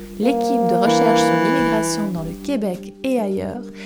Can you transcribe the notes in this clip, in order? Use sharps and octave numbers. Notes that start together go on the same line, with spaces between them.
A#3
E3